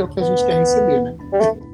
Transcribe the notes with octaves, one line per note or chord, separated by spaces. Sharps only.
B3
G3
A3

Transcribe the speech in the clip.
é o que a gente quer receber, né?